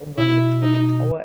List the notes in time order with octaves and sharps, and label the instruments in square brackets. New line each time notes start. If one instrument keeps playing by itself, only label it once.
[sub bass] B2 [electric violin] E4
[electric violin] D#4